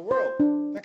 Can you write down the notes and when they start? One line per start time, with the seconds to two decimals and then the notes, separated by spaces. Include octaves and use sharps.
0.11 C5
0.40 D4